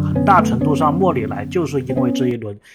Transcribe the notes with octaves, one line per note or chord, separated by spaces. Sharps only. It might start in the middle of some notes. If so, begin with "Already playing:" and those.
Already playing: F#2 D3
B3 C#4
A3 B3
B3 C#4
C4
B3 C#4